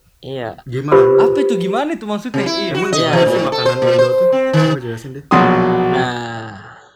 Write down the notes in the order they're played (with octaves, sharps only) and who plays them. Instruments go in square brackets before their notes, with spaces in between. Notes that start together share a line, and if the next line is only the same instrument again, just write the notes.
[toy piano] F4 G4 B4 C5 B5
[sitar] C3
E4
F#4
D#5
E3
A2
A4
C5
A#2
C5
C4
D#3
[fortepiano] A#1 B2 F#3 C6 D#6